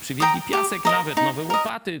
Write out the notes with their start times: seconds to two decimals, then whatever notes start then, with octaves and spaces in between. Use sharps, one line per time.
0.20 G5 A#5 D#6
0.53 G4
0.85 A#4 D#5 A#5
1.17 D#4
1.50 A#4 D#5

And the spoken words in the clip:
przywieźli piasek nawet, nowe łopaty.